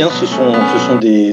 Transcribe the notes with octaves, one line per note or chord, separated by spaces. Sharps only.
B2 F#3 B3
A3 C#4
B3
C#4
B3
B2 F#3